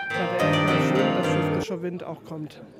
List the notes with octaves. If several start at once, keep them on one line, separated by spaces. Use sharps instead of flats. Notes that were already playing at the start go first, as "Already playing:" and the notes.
Already playing: G5
A#2 F3
G2 D#3 D#5
D5
F2 C3 D#3 D#5
A#2 F3
G2 D#3 F5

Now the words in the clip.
Da wäre es mal schön, dass ein frischer Wind auch kommt.